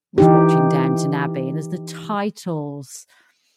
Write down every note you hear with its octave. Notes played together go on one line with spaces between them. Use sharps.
E3 D#4 G4